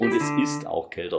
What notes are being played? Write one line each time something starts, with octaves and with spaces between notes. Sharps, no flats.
G4
E4
D3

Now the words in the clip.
Und es ist auch kälter.